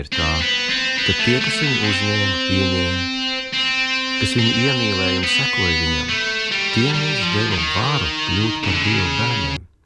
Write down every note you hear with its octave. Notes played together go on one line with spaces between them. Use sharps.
C4
B3
C4
B3
A3
A3
B3
C4
C4
C4
B3
A3
G3
G3
F3
D#3
C#3
D3
C#3